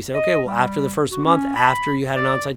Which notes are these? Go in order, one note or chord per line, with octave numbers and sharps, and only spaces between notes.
D#5
G3
F#4
C#4
B5
D5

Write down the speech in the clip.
said, Okay, well, after the first month, after you had an on site